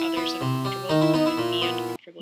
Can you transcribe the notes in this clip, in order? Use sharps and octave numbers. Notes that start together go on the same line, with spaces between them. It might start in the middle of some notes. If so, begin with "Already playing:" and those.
Already playing: E4
B3
C3
G3
D#3 D#4
E4
B3 D#4
E4
A#2
B3